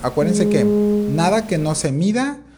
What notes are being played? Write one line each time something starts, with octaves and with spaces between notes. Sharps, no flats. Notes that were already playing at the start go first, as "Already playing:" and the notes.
G#3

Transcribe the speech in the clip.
Acuérdense que nada que no se mida,